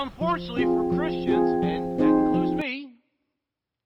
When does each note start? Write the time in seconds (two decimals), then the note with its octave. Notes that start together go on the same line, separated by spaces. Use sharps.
0.21 F3
0.57 C4 F4 G#4
0.92 F3
1.27 C4 F4 G#4
1.63 F3
1.98 C4 D#4 G#4 C5
2.34 F3